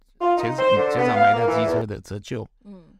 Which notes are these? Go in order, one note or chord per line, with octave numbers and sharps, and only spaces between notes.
F4
D#4
C5
D3
B3
F5
A#3
E3
E2